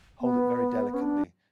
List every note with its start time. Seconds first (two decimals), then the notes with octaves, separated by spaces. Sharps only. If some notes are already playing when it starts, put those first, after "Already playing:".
0.21 B3
0.94 C#4
1.01 D4